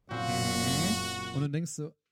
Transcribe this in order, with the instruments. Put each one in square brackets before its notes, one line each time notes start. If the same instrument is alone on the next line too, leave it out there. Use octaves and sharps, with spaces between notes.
[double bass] F#1 [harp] A#2 C4 [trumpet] F#4